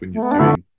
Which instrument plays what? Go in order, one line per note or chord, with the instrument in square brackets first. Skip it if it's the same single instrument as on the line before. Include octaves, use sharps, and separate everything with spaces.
[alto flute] A3
B3
D4
[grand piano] D3 A3 [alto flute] E4